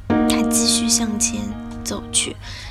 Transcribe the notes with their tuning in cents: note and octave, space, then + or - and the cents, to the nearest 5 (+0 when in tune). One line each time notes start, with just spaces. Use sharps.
A#3 +0 D#4 -15 F#5 +0